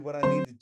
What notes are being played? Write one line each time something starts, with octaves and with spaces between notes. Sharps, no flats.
D3 F#3 A3 C4 C5